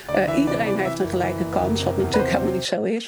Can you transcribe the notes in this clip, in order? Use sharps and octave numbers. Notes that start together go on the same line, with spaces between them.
D2 D5
E3 E5
C3 D5
E3 D5
E3 E5
F#1
E3
F#1
F#1
C3
E2
B4
C3 C5
C3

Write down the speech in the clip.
Uh, iedereen heeft een gelijke kans, wat natuurlijk helemaal niet zo is.